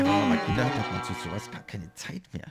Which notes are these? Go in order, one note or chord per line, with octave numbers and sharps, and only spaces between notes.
D#3 G3
F#3
D#3
D3
C3
A#2